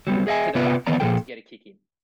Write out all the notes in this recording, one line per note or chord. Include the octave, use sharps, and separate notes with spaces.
F#3 G3 B3 C4
G#4 D#5 E5 G#5
C3 B3 F4 B4 D5 E5
D#3 E3 B3 D5 A#5
A#2 D#3 F3 G#4 A4 G5